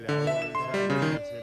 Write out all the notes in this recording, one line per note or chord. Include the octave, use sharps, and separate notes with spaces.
D3
E5
E7
C6
G3
C#3
D#3